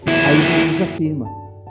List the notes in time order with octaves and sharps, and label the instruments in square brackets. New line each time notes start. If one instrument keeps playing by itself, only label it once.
[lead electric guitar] D#2 E4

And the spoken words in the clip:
aí Jesus afirma: